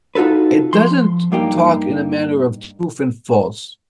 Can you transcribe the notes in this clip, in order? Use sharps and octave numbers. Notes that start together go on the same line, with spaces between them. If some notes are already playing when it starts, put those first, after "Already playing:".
D#4 F4 F#4 A4 B4
F3 C6
G2 G3 A#3 D#4 G4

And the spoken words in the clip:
it doesn't talk in a manner of truth and false.